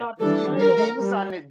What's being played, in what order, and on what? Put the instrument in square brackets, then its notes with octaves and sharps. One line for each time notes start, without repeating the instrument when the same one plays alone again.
[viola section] E3 G3 D4 A4
A#4
G3